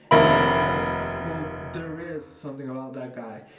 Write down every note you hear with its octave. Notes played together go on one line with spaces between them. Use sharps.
F1 D#2 A#4 E5 B5